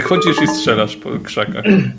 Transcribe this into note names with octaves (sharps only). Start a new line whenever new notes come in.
G#4
A4
G#4
D#4
D#4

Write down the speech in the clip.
chodzisz i strzelasz po krzakach.